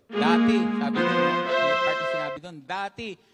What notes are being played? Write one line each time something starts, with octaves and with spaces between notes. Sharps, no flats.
G#3 A#3 G#4
F3 B3 C5
C5 E5